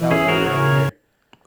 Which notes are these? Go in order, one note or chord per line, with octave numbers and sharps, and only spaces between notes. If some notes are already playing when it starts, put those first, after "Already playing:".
Already playing: E3
C#4 E4 G#4
F#4 A#4
C#3 A#4 C#5